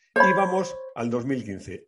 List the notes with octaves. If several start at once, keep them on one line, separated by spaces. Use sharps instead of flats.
C5 C#5 B5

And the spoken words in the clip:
y vamos al 2015.